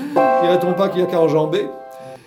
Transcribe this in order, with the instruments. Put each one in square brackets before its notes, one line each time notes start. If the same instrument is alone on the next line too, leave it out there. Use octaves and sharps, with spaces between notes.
[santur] C5 E5 G5 C#6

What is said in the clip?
Dirait-on pas qu'il n'y a qu'à enjamber